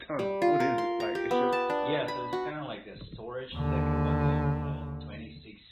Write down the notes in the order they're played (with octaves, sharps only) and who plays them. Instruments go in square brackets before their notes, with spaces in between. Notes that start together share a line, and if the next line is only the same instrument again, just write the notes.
[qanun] G3
F4
A#4
C6
A#5
G4
B3
A5
D4
B5
F#4
[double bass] D#2 D3